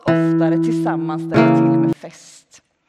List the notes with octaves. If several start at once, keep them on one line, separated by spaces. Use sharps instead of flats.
E3
C#3 E3 A#3